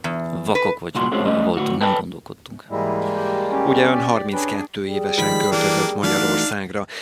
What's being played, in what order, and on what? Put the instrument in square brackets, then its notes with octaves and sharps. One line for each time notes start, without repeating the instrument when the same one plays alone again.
[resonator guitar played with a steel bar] E2
B4
[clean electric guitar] C2 A#2 F#4 C6
G#3 A3 C4 C#4 F#4
G3 A3 C#4 D#5
D2 A2 F#4
A4 B4 G5 A5
[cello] G#2 E3 [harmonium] G3 G#3 A#3 [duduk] E4
[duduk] G4
[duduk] C#4 [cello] G4
[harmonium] D5
[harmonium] C#4 [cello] D4 G#4 [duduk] B4
[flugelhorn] G3 [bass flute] G#4
[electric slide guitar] D#3 F3 G#3 [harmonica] B5
[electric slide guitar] E3 [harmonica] A#3 D4
[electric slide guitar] E3 A3 F#4 [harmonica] D4 F5 [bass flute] D#4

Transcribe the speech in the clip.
vakok vagyunk, voltunk, nem gondolkodtunk. Ugye ön 32 évesen költözött Magyarországra.